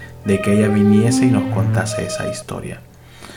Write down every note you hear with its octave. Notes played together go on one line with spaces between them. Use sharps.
D#5
G4
C4
A2
D#5